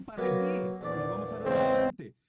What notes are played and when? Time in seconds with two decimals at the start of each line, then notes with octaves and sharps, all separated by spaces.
0.17 F#3 A#3 B3
0.81 A#1 E2 D5
1.44 E2 G#2 C#3 C4